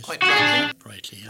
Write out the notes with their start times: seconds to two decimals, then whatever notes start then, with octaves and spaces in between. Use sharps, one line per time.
0.22 F#4
0.31 G#4
0.39 D4